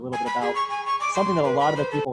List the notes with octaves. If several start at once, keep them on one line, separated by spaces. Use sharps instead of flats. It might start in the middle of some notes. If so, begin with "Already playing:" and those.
G#5
B5
G#4
C#6
G#5
C#6
D6
C6
B4
B5
C5
A4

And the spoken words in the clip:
a little bit about something that a lot of the people